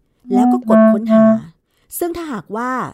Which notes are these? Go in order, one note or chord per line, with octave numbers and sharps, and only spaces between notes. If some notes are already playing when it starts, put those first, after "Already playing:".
B3
A3
A3